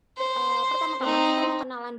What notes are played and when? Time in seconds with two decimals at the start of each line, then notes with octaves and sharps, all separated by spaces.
0.18 C5
1.01 C4 D#4